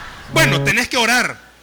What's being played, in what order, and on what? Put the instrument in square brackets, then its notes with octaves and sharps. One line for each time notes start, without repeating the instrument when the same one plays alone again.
[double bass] C#3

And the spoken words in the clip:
Bueno, tenés que orar.